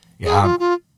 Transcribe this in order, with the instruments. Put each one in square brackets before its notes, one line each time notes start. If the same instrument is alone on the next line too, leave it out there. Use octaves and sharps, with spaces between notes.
[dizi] G#4
F4
F4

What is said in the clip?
ja,